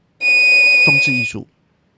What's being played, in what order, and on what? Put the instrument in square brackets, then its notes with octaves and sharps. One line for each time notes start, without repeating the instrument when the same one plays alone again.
[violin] D#7